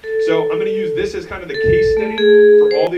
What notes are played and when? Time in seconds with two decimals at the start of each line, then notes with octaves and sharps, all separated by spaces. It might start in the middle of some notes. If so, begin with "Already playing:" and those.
0.04 A4
1.54 A4
1.97 A3
2.18 G#4
2.71 C5